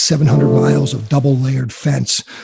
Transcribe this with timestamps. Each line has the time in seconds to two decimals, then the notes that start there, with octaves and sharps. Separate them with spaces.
0.21 C3 F3 A3 D4